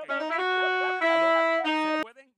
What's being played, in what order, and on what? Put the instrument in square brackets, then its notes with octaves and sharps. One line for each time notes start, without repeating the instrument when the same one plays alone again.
[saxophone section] C#4
D#4
E4
F#4
E4
D#4